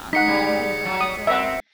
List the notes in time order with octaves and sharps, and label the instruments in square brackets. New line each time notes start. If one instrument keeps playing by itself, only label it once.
[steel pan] D#4 F#5 [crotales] B6 C#7
[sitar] C#3 G3
F#3
[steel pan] D#6
[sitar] C4 A#4 [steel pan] E5 F#5